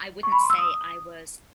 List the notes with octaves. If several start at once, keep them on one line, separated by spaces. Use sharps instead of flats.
C#6
B5
C6
E6
D#6